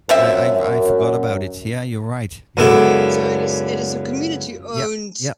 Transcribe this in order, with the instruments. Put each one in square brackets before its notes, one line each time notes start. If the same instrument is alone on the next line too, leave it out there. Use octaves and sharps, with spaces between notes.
[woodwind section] F#2 [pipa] F3 C4 E5
[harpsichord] C#2 F#2 B3 E4 A4 D5